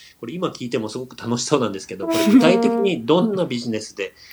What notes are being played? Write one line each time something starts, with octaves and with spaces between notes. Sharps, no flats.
E4
A#3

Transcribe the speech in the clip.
これ今聞いてもすごく楽しそうなんですけど、これ具体的にどんなビジネスで、